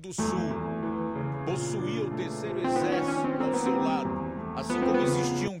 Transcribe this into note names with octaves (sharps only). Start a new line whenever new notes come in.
E2 A3
E2
E3
C#3
A#2
D4
A3
F3
C4
D#3 B3
C#4
C#4 D4
C4
A#3 C4
B3
C4
G3
E2
A3
F3 B3
C4
B3
C#3